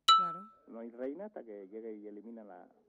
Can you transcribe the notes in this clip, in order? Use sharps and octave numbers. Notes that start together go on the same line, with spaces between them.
E6 F#7